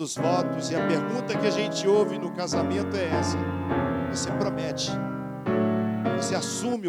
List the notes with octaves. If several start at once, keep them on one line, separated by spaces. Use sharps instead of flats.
C3 E3 G#3 C#4
D3 G3 A#3
E3 G#3 C#4
D3 F#3 A3
F#2 C#3 F#3 A#3 D4
F#2 D3 F3 A#3
E2 C3 F3 A#3 C#4
C3 D#3 G#3 C4 D#4
C3 D#3 G3
A2 F#3 A3 D4 F#4
C#3 F#3 A#3 C#4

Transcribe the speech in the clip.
os votos, e a pergunta que a gente ouve no casamento é essa: você promete, você assume